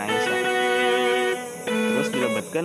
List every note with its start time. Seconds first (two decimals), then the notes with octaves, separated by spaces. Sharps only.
0.09 B3 A4
0.27 F#4
0.45 F#4
1.68 A3 B4
2.14 B4
2.21 C#5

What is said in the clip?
Aisyah. Terus dilebatkan